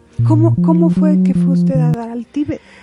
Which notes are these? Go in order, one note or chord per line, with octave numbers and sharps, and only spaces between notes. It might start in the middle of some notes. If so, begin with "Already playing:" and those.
A#2
F3
F#3
F3
D#3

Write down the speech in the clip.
¿Cómo, cómo fue que fue usted a dar al Tíbet?